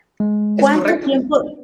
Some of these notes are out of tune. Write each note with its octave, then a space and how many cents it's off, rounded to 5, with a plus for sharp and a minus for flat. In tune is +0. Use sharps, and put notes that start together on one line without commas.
G#3 +15